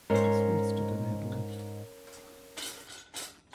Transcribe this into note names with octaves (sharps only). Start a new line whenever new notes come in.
G#2 C#4 A#4 C5